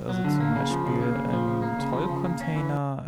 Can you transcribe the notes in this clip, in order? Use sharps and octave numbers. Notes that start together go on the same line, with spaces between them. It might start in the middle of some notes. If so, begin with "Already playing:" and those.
F#3
D3
A#3
C#3
F3
C#3
A#3
C#3
F3
C#3
A#3
C#3
F3
C#3
A#3
C#4
E3